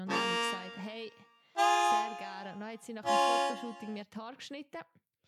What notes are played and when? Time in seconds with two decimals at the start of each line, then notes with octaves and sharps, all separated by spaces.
0.09 C#3 F3 A#3
1.58 F4 G#4
3.06 C#4 F4